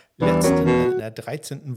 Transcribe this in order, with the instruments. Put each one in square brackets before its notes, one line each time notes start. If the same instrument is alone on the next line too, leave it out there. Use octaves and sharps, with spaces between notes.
[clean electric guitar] E2 [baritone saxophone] E3 [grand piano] G3 D4
[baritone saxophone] F#3 [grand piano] C#4 A#4
[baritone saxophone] B2
[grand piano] F#4